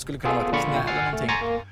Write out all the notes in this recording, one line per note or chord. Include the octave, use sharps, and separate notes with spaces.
B3 F4 G#4 A4
A#2 D3 F4 B5 C#6
F#5 G#5 F6 A6 C7
A3
G#5 A#5 C6 C#6 A6 A#6
A#3